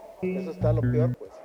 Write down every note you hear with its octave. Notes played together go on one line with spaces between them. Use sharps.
F#3
A#1
B2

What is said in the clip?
Eso está lo peor, pues.